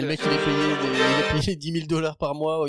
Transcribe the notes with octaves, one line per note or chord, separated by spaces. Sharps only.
D3 D#3 G3
D#3 G3 A4 C5 D#5 A5